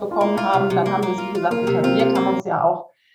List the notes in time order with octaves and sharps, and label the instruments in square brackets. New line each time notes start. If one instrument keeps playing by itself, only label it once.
[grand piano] F4
[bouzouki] A#3 [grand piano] E4
[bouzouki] F4
C3
C3
A#3
A#3
F4
F4
[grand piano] A#3 [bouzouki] F4
[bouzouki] C3
[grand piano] C4 [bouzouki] F4
[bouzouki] C3
A#3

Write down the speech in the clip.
bekommen haben. Dann haben wir es, wie gesagt, etabliert, haben uns ja auch